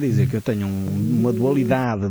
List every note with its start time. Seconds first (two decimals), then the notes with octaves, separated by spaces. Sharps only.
0.10 C3
0.86 D3
0.98 D3
1.02 D#3
1.17 F#3